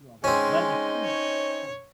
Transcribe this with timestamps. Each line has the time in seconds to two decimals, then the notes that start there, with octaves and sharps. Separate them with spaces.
0.24 G#3 C4 C#4 D#4
1.04 C#5